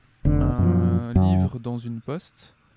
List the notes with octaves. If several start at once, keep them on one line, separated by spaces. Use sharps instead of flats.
F1 D3
F#2 F3
F#2